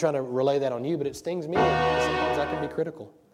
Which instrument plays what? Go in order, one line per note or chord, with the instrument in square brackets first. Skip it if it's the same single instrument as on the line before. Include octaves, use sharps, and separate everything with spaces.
[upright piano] D#2 B3 F5 [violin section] D#4 F#4 B4